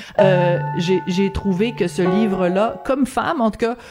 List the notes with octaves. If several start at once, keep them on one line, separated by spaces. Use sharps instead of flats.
D3 D#5 A5 F#6
F#4 C#5 F5 G#5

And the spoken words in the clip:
euh, j'ai trouvé que ce livre-là, comme femme, en tout cas,